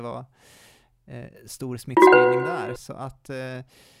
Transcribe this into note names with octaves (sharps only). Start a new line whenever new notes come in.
F4
F#4
F#5
B4